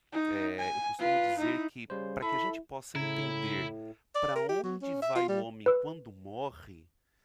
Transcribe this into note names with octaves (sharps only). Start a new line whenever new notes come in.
D#4
G#5
F4 B4
D#4 E4
C#3 G3 C5
E4 A4 B5
A2 C#3 E4 A#5 G#6
D5
A#4
G4
F#3
C#4
E5
F4
G3
B4 E6